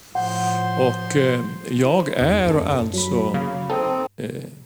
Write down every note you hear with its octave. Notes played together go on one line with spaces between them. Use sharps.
A2 F3 C5 F#5 C6
E4 C5
E2 D#4
F#2 A#3 A4
F#3 B5
C#3 A#3
C4 D#4 A4 C5 D#6